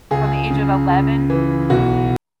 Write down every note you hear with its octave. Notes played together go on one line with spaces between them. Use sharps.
C#2 G#4
C#3
C#2
E3
B1 F#4